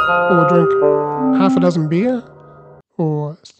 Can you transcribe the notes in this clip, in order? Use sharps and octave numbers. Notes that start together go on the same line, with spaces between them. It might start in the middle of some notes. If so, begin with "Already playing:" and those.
Already playing: D#6 F6
F3
G4
D3
C4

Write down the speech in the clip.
or drink half a dozen beer or,